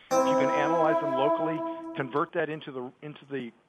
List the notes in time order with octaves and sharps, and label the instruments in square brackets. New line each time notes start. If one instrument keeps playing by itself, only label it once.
[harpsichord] C4 [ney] E4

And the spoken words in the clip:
If you can analyze them locally, convert that into the into the,